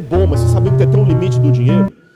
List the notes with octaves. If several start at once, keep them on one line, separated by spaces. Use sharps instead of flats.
F2
A#2
C3
B2
G3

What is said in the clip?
bom, mas vocês sabem que tem um limite do dinheiro?